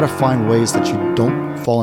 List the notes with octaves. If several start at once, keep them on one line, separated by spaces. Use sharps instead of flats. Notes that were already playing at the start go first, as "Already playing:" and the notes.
Already playing: F#1 F#2 E4 F#4
D3
F#1
F#2 D#4 F4
F3
D3